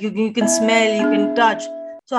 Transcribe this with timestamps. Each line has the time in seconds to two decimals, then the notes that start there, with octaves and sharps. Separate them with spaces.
0.41 B3 E4
0.99 B3 D4 G#4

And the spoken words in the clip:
you, you can smell you can touch. So